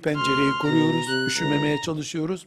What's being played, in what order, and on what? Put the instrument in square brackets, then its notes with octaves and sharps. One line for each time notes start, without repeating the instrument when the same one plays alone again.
[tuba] D2 [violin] C6 F6
[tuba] B2 [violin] A#5
[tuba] C3 [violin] F#6
[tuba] C#2 [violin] A#5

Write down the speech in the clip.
pencereyi koruyoruz, üşümemeye çalışıyoruz.